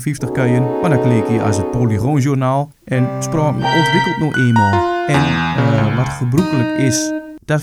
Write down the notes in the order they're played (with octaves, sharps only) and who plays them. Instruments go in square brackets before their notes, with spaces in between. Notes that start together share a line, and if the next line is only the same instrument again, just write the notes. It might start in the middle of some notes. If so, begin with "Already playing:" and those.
[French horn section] B2 C#4 D#4 F#4 G#4 A4
[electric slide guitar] C3 [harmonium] G3 G4 D5
[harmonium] A3 [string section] A#4 G6 B6 [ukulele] D5 G5 A#5
[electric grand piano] F#6
A#5
F4
E2
C#3
C#2
[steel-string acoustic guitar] D#4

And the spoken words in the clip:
50 kun maar dan klik je als het Polygoonjournaal. En spraken ontwikkelt nog eenmaal. En uh, wat gebruikelijk is, dat